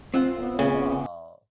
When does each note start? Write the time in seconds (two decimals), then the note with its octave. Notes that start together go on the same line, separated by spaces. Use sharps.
0.14 C4 F4 F#5
0.34 B3
0.59 C#3